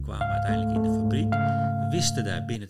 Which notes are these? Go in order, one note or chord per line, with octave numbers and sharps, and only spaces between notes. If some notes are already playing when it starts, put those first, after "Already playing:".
Already playing: C#2
G#2 F5
A3
A3
G#2
C#3 F5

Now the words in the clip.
Kwamen uiteindelijk in de fabriek. Wisten daar binnen